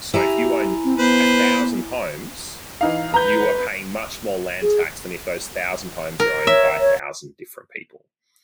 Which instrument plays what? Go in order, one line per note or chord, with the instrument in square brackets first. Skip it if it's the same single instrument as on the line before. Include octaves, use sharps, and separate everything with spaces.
[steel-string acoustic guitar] E4 G#5 A#5 [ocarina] G4
[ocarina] C4
[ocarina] B3 [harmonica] B4 C5
[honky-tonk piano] E3 D#4 F5
[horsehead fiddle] B4 [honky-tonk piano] A#5 G6
[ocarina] G#4
[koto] A#4
[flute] C#5 [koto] E5
[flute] C#5